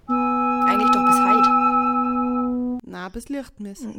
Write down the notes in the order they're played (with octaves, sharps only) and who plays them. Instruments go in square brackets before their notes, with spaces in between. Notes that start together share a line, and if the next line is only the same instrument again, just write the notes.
[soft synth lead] B3 [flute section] G#5 E6